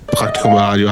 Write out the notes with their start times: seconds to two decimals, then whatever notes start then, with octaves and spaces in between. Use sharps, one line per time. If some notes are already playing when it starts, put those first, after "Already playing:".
0.08 D5
0.26 D#5
0.35 F#5
0.44 F5